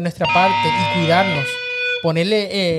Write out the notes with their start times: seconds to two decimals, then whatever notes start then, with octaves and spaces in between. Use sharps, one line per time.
0.25 D5 A#5
1.36 B4